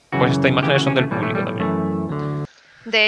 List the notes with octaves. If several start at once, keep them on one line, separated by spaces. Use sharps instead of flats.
F#2 C#3 E3 F#4
D2 C#3 E3 G4
F#4
C#4
A3
B1 A2 E3 G3
A3
G3
F#2 E3 A3
D2 D3